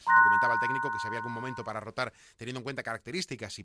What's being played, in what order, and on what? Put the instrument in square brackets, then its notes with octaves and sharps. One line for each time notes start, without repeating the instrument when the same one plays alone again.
[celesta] A#5 C6 F#6 A#6